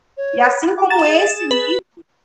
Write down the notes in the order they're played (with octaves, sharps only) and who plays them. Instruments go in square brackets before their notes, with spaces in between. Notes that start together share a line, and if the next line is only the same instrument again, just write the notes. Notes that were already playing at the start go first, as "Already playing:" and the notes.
[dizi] C#5
D6
[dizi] A#5 [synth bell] A6 E7
[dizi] G#4
[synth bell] B4